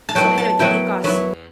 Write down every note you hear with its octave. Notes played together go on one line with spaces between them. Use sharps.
A5
F#3 B3 E4 G5
A5
F#3 B3 E4 G5
F#3 B3 E4